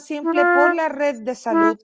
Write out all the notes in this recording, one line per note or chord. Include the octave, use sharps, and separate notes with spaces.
E4
F4
E4